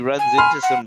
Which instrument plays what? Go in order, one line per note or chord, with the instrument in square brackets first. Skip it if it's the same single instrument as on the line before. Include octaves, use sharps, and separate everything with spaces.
[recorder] G#5
[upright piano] B5 C6 F6
[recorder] F#5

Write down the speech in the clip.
runs into some